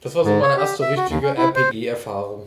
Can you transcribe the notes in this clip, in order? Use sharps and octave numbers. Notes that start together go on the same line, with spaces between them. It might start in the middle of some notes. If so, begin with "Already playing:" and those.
G#2
C#5
G4
E5
F#4
D#2
C#4
E4
C5